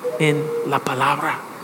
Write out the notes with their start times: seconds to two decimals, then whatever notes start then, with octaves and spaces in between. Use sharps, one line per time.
0.03 B4
0.11 D#5
0.19 A4
0.26 A#4